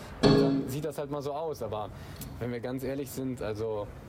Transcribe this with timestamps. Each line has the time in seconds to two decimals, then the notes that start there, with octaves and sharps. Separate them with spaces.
0.23 A1 D#3 G#3 F4 C5 A5